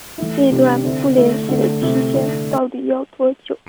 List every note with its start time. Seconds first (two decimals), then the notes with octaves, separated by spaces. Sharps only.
0.18 E3 A3 E4
0.51 C3 G3 D4
0.84 D3 C4 E4
1.17 D3 A3 E4
1.49 D3 A3 E4
1.82 C3 A3 E4
2.14 D3 A3 E4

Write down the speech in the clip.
这段不联系的期限到底要多久？